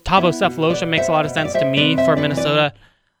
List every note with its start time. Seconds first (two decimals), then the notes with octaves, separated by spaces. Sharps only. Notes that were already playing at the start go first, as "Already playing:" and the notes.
0.17 B3 E4
0.44 B2
0.70 B2 B4 D5
0.97 B3 C5 E5
1.24 B2
1.37 E5
1.45 D5
1.50 B2 C5 E5
1.77 C3 B4 D5
1.98 C5 E5
2.04 E3
2.17 B4 D5
2.31 E3
2.37 B4 D5